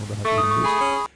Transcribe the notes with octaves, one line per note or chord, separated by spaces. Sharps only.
A3 C#6
A3 D#6
C#6
G#4
B5
C#4 B5